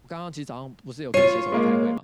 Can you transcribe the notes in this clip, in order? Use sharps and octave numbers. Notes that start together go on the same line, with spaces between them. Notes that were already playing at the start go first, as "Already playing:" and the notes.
F4 C#5 C7 D#7
G#3 A#3